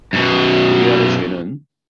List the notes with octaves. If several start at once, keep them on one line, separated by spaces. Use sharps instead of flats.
F#2 B2